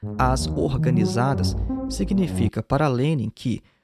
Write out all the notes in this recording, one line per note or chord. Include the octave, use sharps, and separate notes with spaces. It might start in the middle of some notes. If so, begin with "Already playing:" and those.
G#2
A#1
D#2
D#3
F#3
G3
F#2
A1
C4
G#1
A#2
F#2